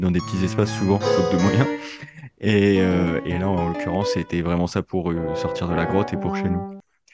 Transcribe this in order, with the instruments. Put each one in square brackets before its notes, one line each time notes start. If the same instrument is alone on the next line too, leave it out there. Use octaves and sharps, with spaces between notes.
[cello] A2 [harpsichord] C#6
[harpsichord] G#5
F3 B3 G#4
[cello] D4 A#4 [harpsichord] C#5
[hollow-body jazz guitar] A#3
E3
C#4
C#3
G#4
D4
B4
[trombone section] A1 C3 C4 E4 B4
C3 A#3 B3 C#4 D4 F#4
G3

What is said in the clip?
dans des petits espaces souvent, faute de moyens. Et, euh, et là, en l'occurrence, c'était vraiment ça pour euh, sortir de la grotte et pour chez nous.